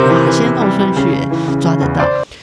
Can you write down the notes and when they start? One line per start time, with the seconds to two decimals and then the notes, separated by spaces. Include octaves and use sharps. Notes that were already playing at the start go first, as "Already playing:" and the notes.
Already playing: C3 A#4 C5
0.10 E3
0.26 E3
0.44 C3
0.61 G3
0.79 G3
0.96 C#3
1.13 C#3
1.31 E3
1.48 C#3
1.65 C#3
1.81 E2
1.99 C5 D5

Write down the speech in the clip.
哇，先后顺序抓得到。